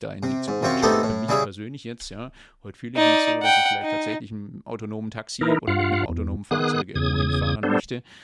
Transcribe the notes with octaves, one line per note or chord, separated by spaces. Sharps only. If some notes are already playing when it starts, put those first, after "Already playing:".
C3
G#2
F#2 C3 C4 F4 C#6
A3 B3 C4 D#4 G4 A4
A2
C#3 G3 E4 G#4
D#4 D5
F#5 G5
D#4
E3 D#4 E4 A#4
G2 F4 F5 F#5
E2
D#3 B3 G#4 D#6 F#6
E2 C#3 D#6 G#6
G3 B3 D4 A4 C5